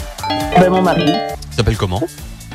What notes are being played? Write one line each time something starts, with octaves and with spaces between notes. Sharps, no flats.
A5
D4 D#5 G5
A4
D4
D5
A4 D#5
F5
G5